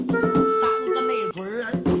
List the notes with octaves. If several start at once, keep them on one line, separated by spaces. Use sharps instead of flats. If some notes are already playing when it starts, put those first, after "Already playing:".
A#4
A4
F#4
A4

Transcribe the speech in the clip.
三个内准